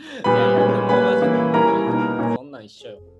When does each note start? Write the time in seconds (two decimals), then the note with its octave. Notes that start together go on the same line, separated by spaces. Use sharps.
0.24 A#2 G3 B3 B4 B5
0.57 A#2 G#3 C#4
0.89 G3 A#3 C#4 B4 B5
1.21 E3 A#3 C#4 E4
1.54 G3 C#4 E4 A#4 A#5
1.86 B2 A#3 D#4
2.18 A#2 A#3 C#4